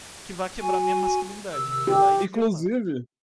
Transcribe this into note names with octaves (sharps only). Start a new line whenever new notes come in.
F#4 G#5
C3 D#3 E6
G4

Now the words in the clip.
que vai quebrar minha masculinidade, porque ela é. Inclusive,